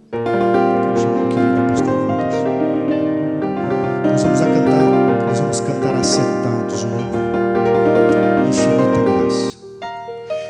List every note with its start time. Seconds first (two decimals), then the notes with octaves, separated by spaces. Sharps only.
0.13 A#2 A#4
0.26 F4
0.33 G3
0.41 F4
0.54 C4 G4
0.75 A#2
0.95 A#2
1.16 C4
1.36 C4 F4
1.57 A#2
1.77 D#3 G4
1.88 C5
1.98 C4
2.09 F5
2.19 D#3 D#5
2.33 A#4
2.40 C4
2.46 G4
2.60 D#3 D#4
2.74 D#4
2.81 D#3
2.88 D#4
3.01 D#3
3.22 C4
3.42 G3 G4
3.57 F4
3.63 C3
3.70 G4
3.83 C3 F4
4.04 G3 D#4
4.24 C3 F4
4.45 C4 A#4
4.65 C3 G4
4.80 G4
4.87 G3
4.93 F4
5.08 A#2
5.27 G3
5.49 G3
5.69 C4
5.82 G4
5.90 G3 F4
6.03 D#4
6.11 A#2 G4
6.17 F4
6.31 A#2
6.52 A#2
6.73 G3
6.92 A#2
7.13 A#2 F4
7.34 G3 F4
7.55 A#2 G4
7.65 A#4
7.75 G3 F4
7.85 D#4
7.95 A#3 F4
8.09 D#4
8.17 G3
8.23 F4
8.37 C4 D#4
8.57 A#2 D#5
8.70 A#4
8.78 C4 C5
8.93 A#4
8.99 A#2
9.06 G4
9.19 A#2 G4